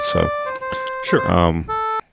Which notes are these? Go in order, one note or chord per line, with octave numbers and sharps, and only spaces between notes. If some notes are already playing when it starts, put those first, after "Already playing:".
Already playing: D5
C5
C5
C5
C5
A4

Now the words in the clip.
So, Sure. um,